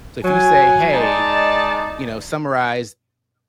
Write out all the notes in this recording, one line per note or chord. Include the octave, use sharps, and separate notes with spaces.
F#3 G#5
G#3 D#4 D5 A5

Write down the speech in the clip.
So if you say, hey, you know, summarize